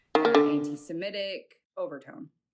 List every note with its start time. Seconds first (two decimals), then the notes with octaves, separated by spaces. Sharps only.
0.15 D#3
0.25 A#3
0.35 D3